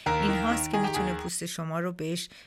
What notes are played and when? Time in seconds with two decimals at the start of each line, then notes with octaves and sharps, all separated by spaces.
0.06 D#2 A#4
0.29 D#3
0.51 D#3
0.74 D#3 G#4
0.84 G4
0.94 D#2 G#4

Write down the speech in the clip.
این هاست که می‌تونه پوست شما رو بهش